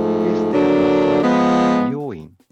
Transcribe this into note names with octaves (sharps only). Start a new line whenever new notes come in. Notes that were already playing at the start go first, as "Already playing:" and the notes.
Already playing: G#2 F3 A3
D3 F#3 A#3 D4
F3 G#3 B3